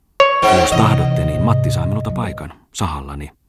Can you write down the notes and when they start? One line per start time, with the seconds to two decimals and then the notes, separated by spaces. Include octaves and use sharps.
0.20 C#5
0.42 G#2 D3 C4
0.72 C3 E3 D#5
1.34 G#2 C3
2.09 F#3